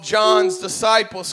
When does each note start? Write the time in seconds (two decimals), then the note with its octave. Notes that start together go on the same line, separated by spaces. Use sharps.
0.24 F#4